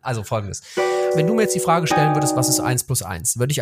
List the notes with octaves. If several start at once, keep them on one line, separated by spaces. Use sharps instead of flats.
F#4 B4 D5 G5 D6
D#4 F#4 D5 G5 G#5 D#6